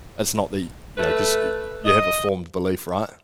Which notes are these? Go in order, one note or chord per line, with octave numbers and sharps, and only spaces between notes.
A3 B4
D#5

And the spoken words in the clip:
it's not the you know because you have a formed belief, right?